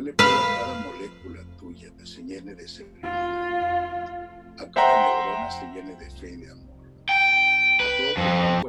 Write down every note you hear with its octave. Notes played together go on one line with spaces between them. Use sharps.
B4 F5
F4
C5 E5 F#5 G5 A#5 C6
G5
B4
F2